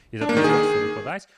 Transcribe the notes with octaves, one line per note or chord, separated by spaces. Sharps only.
D4
A#3
D#3
G#4